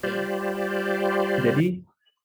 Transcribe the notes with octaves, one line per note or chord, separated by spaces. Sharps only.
G3 F4 G4 C5 D5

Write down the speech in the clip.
Okay. Jadi